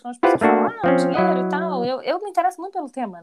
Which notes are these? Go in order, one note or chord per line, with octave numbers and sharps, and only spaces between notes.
E4 F4 G4 B4 C5 F#5
A3 A#3 D4 F#4
F3 C4 C#4
F#3 E4 D#5 F#5